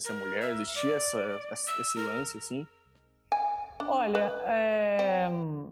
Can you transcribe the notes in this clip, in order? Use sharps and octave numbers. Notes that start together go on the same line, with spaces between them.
A#4
E5
D5
E6
A#4
G#5
D4
B4
C4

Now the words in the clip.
ser mulher? Existia essa, esse lance, assim? Olha, é,